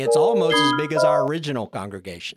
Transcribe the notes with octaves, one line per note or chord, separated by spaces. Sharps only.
A#4 D5 G#5
D4 B5 D#6 G#6 C7 G7
F6
C5 D#5 E5 B5 F6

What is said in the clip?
It's almost as big as our original congregation.